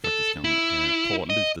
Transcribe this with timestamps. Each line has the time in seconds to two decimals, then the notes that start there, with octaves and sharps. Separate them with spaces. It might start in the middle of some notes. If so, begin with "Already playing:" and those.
0.04 A4
0.44 E4
1.30 D#5